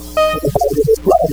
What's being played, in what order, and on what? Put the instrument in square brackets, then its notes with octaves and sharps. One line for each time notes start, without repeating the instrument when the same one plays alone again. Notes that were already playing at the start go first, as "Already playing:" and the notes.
[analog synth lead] D#5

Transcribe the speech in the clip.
and abide in his love.